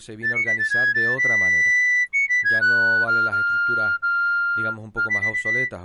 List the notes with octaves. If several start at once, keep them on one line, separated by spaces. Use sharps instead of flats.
A6
C#7
B6
A6
G#6
A6
B6
C#7
B6
G#6
F#6
F6
F6
F6
F6
B6
B6
B6
B6